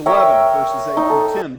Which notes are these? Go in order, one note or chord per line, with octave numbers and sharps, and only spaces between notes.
A#4 C#5 E5 G5
D#4
A4